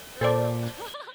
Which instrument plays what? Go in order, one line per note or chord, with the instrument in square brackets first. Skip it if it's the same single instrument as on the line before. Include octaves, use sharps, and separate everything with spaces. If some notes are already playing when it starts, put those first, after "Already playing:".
[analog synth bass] A#2 [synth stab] A4 C5 D5